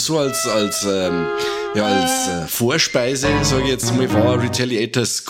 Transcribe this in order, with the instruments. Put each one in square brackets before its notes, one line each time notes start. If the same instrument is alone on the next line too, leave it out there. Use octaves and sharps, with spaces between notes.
[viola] E5
F4 G#4
C4 G5
[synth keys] C7
A1 G#2 D3 C#5 B5 D#7
A#2 F#3
G2 B2 D#4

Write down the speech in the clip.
so als als ähm, ja als äh, Vorspeise, sage ich jetzt mal, war Retaliators